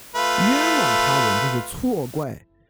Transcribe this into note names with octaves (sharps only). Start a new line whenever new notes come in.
A3 F4 B4